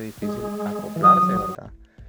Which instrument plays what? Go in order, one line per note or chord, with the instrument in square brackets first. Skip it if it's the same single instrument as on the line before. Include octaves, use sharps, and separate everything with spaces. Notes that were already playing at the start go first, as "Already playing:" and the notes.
[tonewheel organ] G#3
E3
[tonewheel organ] F#3 [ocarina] D#6
[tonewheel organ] F#3